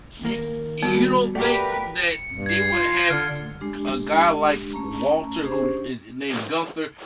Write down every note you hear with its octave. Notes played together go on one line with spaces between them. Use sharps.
D#2 A#3 A#4
G3 B3 F#4
A3 G4 A#4 B4 D5 F#5 G5
C#7
G2
G#6 C7
F4
D3 F6
G#3 D4 G4
A3 C#4 A#5
C#4 D4 G4 G#4 C5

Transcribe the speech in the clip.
you you don't think that they would have a guy like Walter who is named Gunther